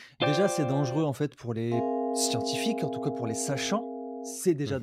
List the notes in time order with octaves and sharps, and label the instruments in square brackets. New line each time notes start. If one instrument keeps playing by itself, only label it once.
[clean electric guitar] F4 C5 D5 G5
[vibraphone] C4 G#4 A#4 E5 F5 G#5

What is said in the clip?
Déjà, c'est dangereux en fait pour les scientifiques, en tout cas pour les sachants. C'est déjà Mhm.